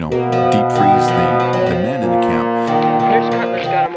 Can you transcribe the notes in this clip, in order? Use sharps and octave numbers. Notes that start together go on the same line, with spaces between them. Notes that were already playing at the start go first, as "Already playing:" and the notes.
B2 A#3
F3
D#3
F3
F3
F#3
F3
A#2
D#3
D#3
F3
D#3